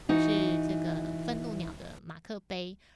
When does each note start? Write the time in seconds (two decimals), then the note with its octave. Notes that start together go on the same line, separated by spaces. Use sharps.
0.09 E3 D#4 F#4